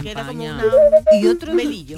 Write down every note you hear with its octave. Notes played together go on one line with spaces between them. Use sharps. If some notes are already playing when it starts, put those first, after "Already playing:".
A4
C5
D#5
D5
D#5
D#5
F4
F4
D4